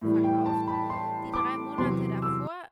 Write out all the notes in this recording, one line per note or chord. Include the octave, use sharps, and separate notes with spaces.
A2 E3 G3
G5
A5
B5
C6
D6
E2 C3 F#3 C6
E6